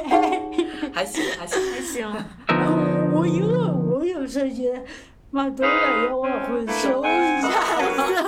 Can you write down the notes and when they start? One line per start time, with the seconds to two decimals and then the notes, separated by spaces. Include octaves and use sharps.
0.11 D#4 G4 G#4 C#5 F#5
2.49 D3 F3 B3 D#4 A#4 E5
5.62 D#4 G#4 B4 C5 F5
6.23 C4 C#4
6.67 A3 A#3 D4 E4 B4
7.04 C4 F#5 G#5
7.43 A#4 B4 D#5 E5 F#5
7.79 F#3 F#4 A#4 B4 C#5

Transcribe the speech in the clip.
还行还行。还行，嗯， 我我因为我有时候觉得骂多了要往回收一下，